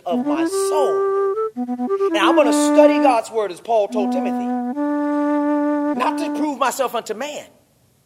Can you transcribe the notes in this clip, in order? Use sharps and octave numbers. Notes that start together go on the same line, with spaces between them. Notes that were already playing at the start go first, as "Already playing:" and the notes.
B3
D4
E4
G4
A4
B3
B3
B3
G4
G4
E4
E4
D4
B3
D4
B3
D4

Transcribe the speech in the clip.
of my soul. And I'm going to study God's word, as Paul told Timothy. Not to prove myself unto man,